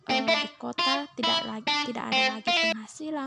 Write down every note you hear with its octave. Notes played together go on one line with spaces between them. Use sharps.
C4
E4
D4
F4
E4
D4
C4
F4
E4